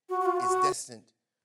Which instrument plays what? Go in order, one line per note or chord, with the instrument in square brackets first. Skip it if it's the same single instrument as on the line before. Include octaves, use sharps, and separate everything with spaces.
[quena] F#4
F#4
F4
F#4
F#4